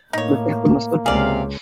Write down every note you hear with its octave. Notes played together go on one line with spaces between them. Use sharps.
A2 A#3 D#4 C#5
C#2 C3 G#4 D5 F5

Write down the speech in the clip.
Muchas gracias con nosotros.